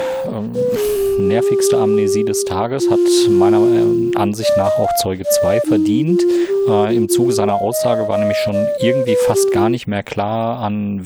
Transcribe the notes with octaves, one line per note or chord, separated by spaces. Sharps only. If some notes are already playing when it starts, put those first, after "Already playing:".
Already playing: C5
B4
G#4
G4
F4
D5
D#5
F5
D5
D#4
F4
G4
F4
F4
G4
F5
D#5
D#5
D5
C5
B4
G4
F4